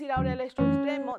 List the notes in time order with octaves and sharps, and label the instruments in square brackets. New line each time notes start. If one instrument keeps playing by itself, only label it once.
[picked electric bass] E2 D3 F#3 C#4
[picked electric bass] F#2 E3 A3 D4 [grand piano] C#4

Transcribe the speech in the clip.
ir ahora al otro extremo,